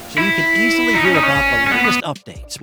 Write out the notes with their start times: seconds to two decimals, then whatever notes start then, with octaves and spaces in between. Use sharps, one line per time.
0.18 E4
0.95 D#4
1.05 C#4
1.14 D#4
1.23 C#4
1.67 C#4
1.71 B3
1.85 B3